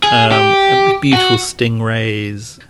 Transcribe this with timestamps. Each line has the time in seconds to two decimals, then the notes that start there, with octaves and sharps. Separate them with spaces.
0.04 G#4
0.32 G4
1.13 F#4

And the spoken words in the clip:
Um, beautiful stingrays.